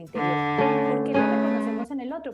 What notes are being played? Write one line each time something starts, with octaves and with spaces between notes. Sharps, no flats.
D3
A3 C#4
A3 C#4 G#4 B4